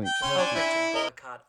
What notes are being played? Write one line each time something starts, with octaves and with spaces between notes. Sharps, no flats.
G5
C#4 C6
D4 G#5
E4
A#4 D#5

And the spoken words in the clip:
mean, hoping to boycott